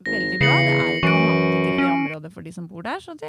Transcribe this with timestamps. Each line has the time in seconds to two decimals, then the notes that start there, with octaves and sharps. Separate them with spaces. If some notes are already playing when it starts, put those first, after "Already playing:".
0.06 G#1 A#6
0.41 E2 C#3 C7 C#7 F#7
1.03 F#2 E3 C#6 D7
1.78 C#4